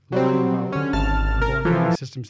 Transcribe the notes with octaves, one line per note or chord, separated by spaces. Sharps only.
F#3 G3 C4
D3 C#4
G#1 A5 F6 A6
A#4
E3 F3 F4 A4